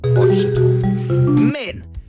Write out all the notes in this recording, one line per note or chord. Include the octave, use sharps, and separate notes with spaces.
B2 G#4
F#4
G4
G3
G#4
B2 F#4
G3
C3 F4
D4
A3